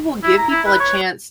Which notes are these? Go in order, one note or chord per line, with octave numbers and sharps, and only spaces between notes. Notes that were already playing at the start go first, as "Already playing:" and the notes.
E4
A#5
E4
B4
C#5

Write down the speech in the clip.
will give people a chance